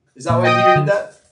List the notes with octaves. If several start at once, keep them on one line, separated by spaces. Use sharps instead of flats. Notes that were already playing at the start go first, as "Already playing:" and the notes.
A#2
D#5 G5 D#6
D3